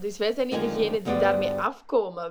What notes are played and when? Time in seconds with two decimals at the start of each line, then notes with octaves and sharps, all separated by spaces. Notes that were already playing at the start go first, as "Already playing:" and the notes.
0.52 F2 D3 D#3 F3 G#3 G#5
1.05 D2 G2 G3 B3 C5 D5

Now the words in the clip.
Dus wij zijn niet degene die daarmee afkomen.